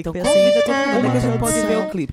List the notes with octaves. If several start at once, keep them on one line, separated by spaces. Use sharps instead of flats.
D5
C#4
B2
D#4